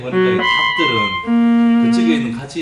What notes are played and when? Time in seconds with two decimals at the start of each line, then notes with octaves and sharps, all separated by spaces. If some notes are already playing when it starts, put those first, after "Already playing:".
0.13 F#3
0.41 B5 C6
0.79 C6
1.25 A#3